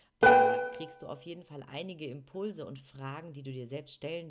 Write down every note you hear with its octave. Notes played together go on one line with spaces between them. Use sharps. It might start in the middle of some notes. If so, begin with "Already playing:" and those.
B4 G5